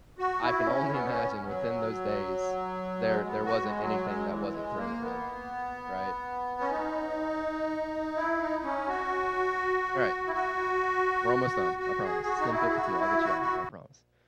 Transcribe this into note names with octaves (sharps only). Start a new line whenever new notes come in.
F#4
E4
C#4
B3
C#4
F#3
G#3
B3
F#4
G#3
F#3
G#3
E3
G#3
A#3
B3
C#4
D#4
E4
D#4
C#4
F#4
E4
F#4
F#4
G#4
F#4
D#4
E4
G#4
F#4
E4
F#4
F#4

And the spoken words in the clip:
I can only imagine within those days there there wasn't anything that wasn't thrown at him, right? All right. We're almost done. I promise. It's 10:52. I'll get you out here. I promise.